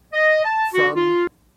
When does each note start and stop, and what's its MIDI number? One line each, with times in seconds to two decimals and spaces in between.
0.14 0.43 75
0.45 0.66 81
0.74 0.87 66
0.96 1.25 65